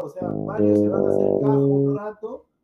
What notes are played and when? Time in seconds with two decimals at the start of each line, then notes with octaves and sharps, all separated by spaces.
0.21 G#1
0.58 G#2
0.91 G1
1.41 C#3